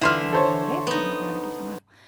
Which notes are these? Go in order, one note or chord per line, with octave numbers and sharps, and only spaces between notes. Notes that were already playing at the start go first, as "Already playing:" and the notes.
D3 E3 D4 E4 C6 F6
A4 C5 C#5
B3 D#4